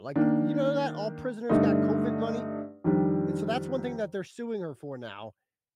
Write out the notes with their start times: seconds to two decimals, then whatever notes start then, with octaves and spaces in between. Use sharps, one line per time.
0.16 D#3 A#3 D4
1.49 G2 D3 A3 D#4
2.84 F2 D#3 G3 D4